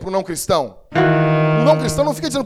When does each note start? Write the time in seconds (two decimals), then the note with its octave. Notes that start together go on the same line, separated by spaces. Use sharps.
0.95 D#3 E3 F4 F#4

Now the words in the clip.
um não cristão? Um não cristão não fica dizendo,